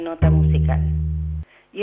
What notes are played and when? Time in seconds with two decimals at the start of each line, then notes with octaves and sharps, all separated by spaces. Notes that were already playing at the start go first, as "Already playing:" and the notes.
0.22 D#2